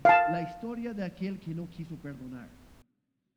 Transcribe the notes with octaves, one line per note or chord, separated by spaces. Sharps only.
F5 A5